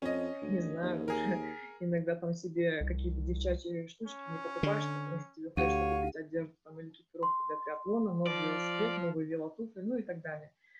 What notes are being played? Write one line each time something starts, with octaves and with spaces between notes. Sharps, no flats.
F2 C#4 D#5
D2
D#2
G#4 A#4
C2
C#4
D3
D2 G4 C#5 F5 F#5 D#7
C6
F3 D5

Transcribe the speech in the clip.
не знаю, уже иногда там себе какие-то девчачьи штучки не покупаешь, потому что тебе хочется купить одежду там, или экипировку для триатлона, новый велосипед, новые велотуфли, ну и так далее.